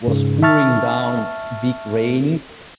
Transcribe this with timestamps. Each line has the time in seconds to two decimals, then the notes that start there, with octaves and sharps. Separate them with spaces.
0.08 G#2 C#3
0.43 E5 A5 C#6 F6 A6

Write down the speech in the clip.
was pouring down, big raining,